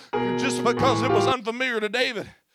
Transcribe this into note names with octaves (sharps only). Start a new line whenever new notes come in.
B2 G#4 A#4
A2 E3
F4 G4